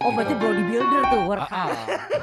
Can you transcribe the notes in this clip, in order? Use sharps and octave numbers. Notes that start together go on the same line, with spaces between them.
G#5
G3
F4
F#4
G5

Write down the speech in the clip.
Oh berarti gitu. bodybuilder tuh work Ah, hard.